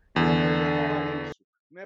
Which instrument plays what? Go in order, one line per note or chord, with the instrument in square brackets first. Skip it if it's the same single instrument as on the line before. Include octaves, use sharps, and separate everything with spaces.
[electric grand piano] E2 [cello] D3